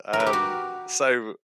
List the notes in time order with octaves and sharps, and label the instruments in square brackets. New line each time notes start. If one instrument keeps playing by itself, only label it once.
[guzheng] A#4
B4
G4
F#4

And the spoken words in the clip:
Um, so